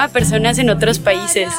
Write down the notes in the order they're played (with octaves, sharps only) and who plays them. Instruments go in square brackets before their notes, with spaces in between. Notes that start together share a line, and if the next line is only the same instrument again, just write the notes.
[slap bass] D#1 D#3 F#3 C#4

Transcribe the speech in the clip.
A personas en otros países.